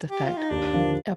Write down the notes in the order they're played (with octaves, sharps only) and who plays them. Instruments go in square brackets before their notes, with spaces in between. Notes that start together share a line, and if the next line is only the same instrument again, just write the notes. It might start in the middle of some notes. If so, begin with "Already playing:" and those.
[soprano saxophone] G4
F4
D#4
[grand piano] D#2 [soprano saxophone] D4
[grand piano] D3 F3 A#3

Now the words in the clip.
the fact our